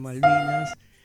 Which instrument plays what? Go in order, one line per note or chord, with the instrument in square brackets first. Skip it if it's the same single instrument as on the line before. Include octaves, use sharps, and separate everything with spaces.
[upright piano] F5